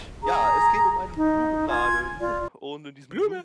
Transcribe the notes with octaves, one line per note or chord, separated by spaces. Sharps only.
G#4 A#5
D#4
F4 G#5 G#6
F4 D5